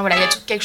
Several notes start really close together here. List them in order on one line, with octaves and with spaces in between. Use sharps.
E5 G#4 D5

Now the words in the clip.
voilà, il y a tout quelque